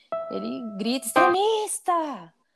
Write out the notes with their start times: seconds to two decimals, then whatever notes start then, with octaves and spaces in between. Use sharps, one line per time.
0.12 E5
1.16 C5 G5 C6 D6 D#6 G6